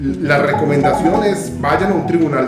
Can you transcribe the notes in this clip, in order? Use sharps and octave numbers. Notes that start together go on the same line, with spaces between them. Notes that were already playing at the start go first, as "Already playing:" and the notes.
F#3
A2
F#3
A2 G#5
F#3
C#3 F#5
G#5
F#3
F#5
C#3 G#5
E3
B2
F#3
A2 G#5
F#5
F#3 G#5
A2 F#5
E3